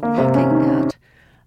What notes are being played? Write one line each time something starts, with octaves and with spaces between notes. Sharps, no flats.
A#3
C3
C#4
D#3
C#4